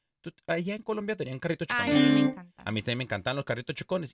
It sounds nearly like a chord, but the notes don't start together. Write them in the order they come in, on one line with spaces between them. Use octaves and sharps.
D4 D3 C4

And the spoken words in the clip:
Tú- allá en Colombia tenían carritos chocones. Ay, sí, me encanta. A mí también me encantan los carritos chocones.